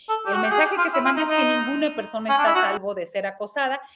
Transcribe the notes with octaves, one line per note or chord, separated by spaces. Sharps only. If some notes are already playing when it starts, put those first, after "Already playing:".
A4
G4
F#4
G4
G#4
G4
F4
E4
F4
D#4
D#4
C#4
D4
E4
F#4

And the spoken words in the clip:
El mensaje que se manda es que ninguna persona está a salvo de ser acosada